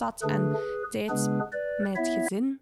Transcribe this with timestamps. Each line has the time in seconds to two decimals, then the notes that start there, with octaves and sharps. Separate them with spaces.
0.22 D3 A3 D4 G#4 B4
1.09 C#3 G#3 B3 D4 G#4 B4
1.52 B4 D5
1.96 B3 E4 C#5 E5